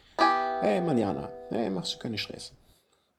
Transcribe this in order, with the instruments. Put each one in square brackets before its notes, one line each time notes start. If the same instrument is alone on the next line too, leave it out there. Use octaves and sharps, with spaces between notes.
[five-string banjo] B3 E4 G4 G#5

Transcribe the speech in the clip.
Hey, Manjana. Hey, machst du keine Stress.